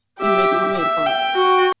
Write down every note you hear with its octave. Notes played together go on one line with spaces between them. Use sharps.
G4 E5
E5
G5
F#4